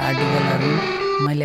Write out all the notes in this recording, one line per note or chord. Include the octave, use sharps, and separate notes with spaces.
E4
E3 F#3 A4
C3 G#3 F#4 A4
F#4 G4
G4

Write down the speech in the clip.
आर्टिकलहरू हुन् मैले